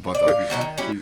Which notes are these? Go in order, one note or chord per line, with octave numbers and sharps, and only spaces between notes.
D5
F5
B2 F#3 D#4 F#4
D#3
F#3 G3 C#4 E4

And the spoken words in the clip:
バタービーン。